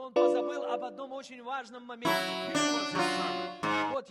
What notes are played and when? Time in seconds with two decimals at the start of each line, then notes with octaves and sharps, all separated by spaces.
0.16 D4 F4 B4 D5
2.05 F#3 E4
2.55 D4
2.95 F#3 F4
3.63 G#2